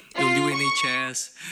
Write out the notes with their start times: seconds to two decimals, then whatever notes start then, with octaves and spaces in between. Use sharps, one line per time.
0.15 F4
0.52 C#6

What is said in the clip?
eu li o NHS,